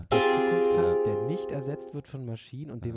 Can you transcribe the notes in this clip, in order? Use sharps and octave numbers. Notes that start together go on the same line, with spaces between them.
C4 F4 G4 G#4